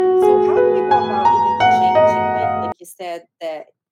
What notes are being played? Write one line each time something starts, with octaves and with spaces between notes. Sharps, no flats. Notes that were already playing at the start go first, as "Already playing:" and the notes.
Already playing: F#4
G#4
B4
G#5
A#5
F#5
D#5
F5